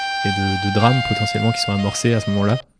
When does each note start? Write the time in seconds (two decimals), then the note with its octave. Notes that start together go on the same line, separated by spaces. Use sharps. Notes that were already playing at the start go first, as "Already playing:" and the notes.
Already playing: G5
0.80 F5
1.79 D#5